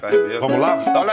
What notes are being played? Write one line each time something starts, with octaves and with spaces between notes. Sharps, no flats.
E4 G#4 B4
C#4 E4 B4 C#5
E5
C#4 F#5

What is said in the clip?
Caio Ribeiro. Vamos lá? Tá Olha bom.